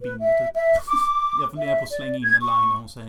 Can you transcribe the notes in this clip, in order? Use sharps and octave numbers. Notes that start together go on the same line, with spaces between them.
B4
E5
E5
D6
E5
D5
G#6
C#6